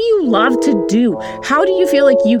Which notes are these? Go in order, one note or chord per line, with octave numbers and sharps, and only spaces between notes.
E4 G#4 A#4 B4
F2 A2
C#4 F4 F#4 A4 C#5